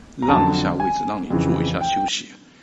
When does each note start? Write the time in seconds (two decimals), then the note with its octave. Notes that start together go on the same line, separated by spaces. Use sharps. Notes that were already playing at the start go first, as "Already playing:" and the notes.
0.22 A#5
0.28 F2 D3 F#3 A5
0.80 G#5
1.30 F2 C#3 E3
1.81 G5